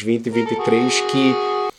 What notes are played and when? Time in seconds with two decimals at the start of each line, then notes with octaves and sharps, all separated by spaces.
0.33 A#4
0.45 A4
0.59 F#4 G#4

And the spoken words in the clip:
20, 23, que